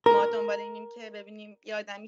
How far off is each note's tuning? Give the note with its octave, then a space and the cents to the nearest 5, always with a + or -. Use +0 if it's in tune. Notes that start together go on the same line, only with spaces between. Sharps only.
A#4 +10